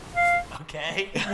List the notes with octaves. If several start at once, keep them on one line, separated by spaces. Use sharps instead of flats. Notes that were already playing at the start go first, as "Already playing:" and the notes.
F5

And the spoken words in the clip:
Okay,